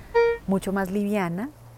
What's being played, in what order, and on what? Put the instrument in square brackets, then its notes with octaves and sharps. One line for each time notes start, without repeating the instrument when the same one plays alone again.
[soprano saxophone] A#4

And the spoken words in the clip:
mucho más liviana